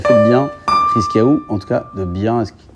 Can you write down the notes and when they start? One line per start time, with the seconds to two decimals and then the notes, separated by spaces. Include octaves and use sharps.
0.05 D5
0.68 D6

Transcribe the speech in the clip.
fait de bien, En tout cas de bien, est-ce qu'il-